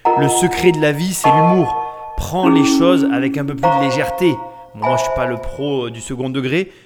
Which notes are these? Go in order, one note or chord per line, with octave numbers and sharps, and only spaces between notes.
F4 A#4 D#5 F#5 A#5
A#4 D#5 F#5 A5 C#6
C#4 E4 G#4
C5 F5 A#5 C#6
C5 E5 G#5 B5